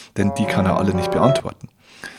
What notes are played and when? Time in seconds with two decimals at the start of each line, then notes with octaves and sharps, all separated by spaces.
0.21 C#3
0.43 F#2 D3 F3
0.94 G3 F#4
1.22 A2 E5